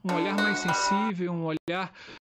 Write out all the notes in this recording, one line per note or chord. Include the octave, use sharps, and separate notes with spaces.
D3
F#4
G3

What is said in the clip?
Um olhar mais sensível, um olhar,